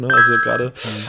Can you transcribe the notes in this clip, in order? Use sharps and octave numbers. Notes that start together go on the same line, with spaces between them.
E6 G6 G#6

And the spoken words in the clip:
Ne? Also gerade. Mhm.